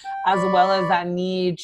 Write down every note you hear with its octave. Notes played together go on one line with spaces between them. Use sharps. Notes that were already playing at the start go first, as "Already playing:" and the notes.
G5
D5 B5 C#6